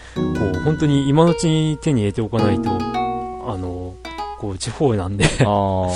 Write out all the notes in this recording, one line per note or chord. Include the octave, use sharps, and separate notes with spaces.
E2 D#3 F#3 C#5
B4
B4
A#4
B2 A#3 E4 G#4
G#4
G#4
F#4
E4
G#4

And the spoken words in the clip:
こう本当に今のうちに手に入れておかないとあのこう地方なんで